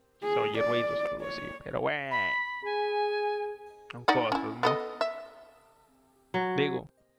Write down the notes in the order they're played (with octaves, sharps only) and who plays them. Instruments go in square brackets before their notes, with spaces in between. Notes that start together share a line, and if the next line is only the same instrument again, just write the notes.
[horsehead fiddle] G#4
D5
C#5
[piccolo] B5
[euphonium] G#4 [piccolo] G#5
[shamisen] D#4 D5 F#5
C#4 E4
B3 A4 D#5
E5
[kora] F#3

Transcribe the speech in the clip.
se oye ruidos o algo así. Pero bueno, son cosas, ¿no? Digo,